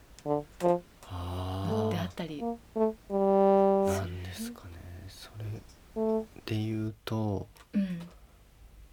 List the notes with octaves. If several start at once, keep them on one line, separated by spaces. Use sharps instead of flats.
D3
F3
A3
A#3
A3
G3
A3